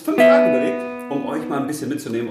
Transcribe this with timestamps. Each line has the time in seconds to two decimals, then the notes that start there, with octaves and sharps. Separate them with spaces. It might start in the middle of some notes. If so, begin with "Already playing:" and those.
0.18 B3 E5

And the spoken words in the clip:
fünf Fragen überlegt, um euch mal ein bisschen mitzunehmen